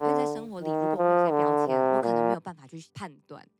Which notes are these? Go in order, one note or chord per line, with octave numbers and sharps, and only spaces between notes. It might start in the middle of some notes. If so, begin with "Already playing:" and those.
Already playing: D3
D#3
F3
D3
C3
A#2